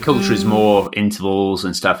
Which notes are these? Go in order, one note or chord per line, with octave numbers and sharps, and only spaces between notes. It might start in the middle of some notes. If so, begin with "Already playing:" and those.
G3